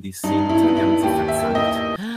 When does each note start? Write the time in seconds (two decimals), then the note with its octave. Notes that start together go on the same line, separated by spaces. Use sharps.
0.24 G2 D#4
0.49 E4
0.63 B3
0.77 E4
1.03 D#2 G4
1.28 E5
1.42 A#3
1.55 D#5